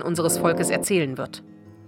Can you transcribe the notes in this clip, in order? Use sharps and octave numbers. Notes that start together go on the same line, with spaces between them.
D2 C3 F3